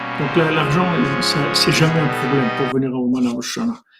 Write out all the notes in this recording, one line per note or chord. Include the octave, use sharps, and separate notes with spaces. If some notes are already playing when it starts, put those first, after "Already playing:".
Already playing: B2 G3 A#3 C#4
C5
G#2 F3 G#3 C#4
C#5
B2 G3 B3 D#4 G#4
A4
D#5